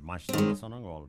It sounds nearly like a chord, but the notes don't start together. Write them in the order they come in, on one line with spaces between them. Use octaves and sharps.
C4 D#3 G#3